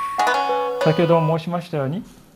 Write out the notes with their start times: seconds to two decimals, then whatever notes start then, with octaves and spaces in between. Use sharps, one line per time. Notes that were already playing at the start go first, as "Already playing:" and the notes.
Already playing: C#6
0.18 G#3 F#5
0.27 B3
0.34 C#4
0.49 B4
0.81 B3 C#5
1.12 B5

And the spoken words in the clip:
先ほども申しましたように、